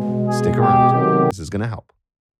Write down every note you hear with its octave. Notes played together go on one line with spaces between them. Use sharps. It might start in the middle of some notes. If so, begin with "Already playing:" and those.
Already playing: B2 G#3
G#4
G4
C3 D#3 F#3 A3 G4